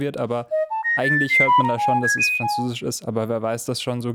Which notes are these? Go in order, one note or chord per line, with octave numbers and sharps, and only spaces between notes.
D#5
A5
A#6
A6
C7
B5
A#5
G#5
G#6
D#7
G#5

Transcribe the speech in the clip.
wird, aber eigentlich hört man da schon, dass es Französisch ist, aber wer weiß das schon so